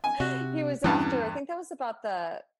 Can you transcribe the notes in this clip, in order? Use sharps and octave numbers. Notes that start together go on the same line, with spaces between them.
G#5
C3 F#4
E2 G2 E3 C4 C#4 A5